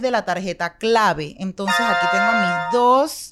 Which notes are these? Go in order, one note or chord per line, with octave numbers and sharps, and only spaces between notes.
C5 F5 A#5 D#6 A6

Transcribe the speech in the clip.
de la tarjeta clave. Entonces aquí tengo a mis dos